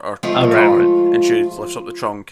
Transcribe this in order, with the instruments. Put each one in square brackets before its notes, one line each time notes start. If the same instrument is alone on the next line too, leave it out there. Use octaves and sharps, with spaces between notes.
[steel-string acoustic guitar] F3 G#3 A3 F4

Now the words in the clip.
her Oh, car, right. and she lifts up the trunk